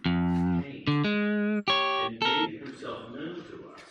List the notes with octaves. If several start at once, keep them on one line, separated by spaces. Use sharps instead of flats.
F2
D3
G#3
G4 C#5
A4 A#4